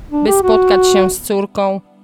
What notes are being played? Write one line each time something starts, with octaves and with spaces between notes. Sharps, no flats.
D4
G4
F#4